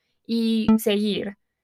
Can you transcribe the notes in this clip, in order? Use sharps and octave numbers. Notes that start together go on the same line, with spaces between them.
A3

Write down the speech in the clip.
y seguir